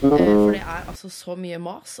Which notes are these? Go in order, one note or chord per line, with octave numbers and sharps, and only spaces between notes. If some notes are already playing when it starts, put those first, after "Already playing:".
C#3
D3
F2
G#2